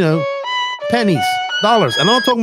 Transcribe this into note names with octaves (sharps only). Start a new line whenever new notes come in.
C#5
B5
D5
F#5
F#6
G#6